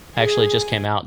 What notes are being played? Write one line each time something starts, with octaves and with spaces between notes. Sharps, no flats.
G#4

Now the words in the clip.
actually just came out.